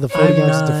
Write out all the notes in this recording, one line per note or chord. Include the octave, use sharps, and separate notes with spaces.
C#5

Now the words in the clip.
the forty I'm ounces not, to